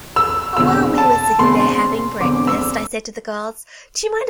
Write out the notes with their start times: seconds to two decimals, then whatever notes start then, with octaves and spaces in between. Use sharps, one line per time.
0.16 E6
0.57 E1 E2 D3 C4 E6
0.98 A5
1.39 E1 E2 D3 C4 C6
2.20 E1 E2 D3 C4 D6
2.47 E6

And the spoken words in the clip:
While we were sitting there having breakfast, I said to the girls, Do you mind